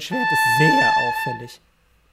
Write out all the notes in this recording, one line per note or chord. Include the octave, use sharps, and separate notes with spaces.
A5